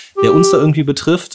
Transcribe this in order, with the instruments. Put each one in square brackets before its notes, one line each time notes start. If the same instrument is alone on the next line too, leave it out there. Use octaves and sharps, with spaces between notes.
[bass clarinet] G4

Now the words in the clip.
der uns da irgendwie betrifft.